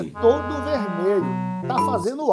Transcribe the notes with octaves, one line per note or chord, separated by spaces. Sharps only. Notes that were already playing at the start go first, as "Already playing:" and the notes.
F2 G#3
G3
B2 F#3
C3 F3
G2 E4 A4 B5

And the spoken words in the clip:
É todo vermelho. Está fazendo